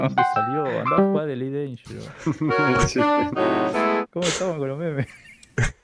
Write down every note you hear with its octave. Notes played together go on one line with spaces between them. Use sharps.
F#5 G5 C6
G5 E6
C6 D6 E6
G3 G4
F#4 A#4 C#5
D4
A2 C3 F#3 D#4 E4 F#4
G#3 A3 B3 E4 G#4 A4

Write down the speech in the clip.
¿dónde salió? Andá a jugar el Danger. ¿Cómo estamos con los memes?